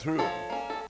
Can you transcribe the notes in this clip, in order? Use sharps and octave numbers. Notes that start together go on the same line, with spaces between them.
F3 A4 C#5
A#3 C#4
A4